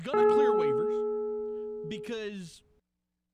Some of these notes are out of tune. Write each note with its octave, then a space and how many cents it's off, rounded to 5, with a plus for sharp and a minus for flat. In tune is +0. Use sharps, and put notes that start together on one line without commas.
A#3 +0 G#4 +30 E6 +0